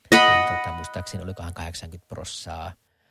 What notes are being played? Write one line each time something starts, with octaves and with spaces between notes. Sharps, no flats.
D#5 F#5 B5